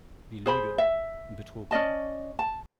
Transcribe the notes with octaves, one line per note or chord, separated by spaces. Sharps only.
G#4 C5 B5
E5
C#4 D5 D#5 A5
A5